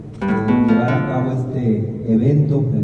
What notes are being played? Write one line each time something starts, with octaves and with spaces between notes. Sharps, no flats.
G2
A2
B2
F3
D3